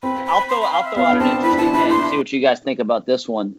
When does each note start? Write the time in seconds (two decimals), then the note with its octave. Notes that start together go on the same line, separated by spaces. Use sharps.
0.03 C4 B5
0.26 B5
0.49 C6
0.62 B5
0.73 F5
0.85 E5
0.96 B3 F5
1.13 D4
1.20 C4 A5
1.42 E4 B5
1.53 D4
1.58 E4 A5
1.73 D4 B5
1.84 E4
1.90 D4 C6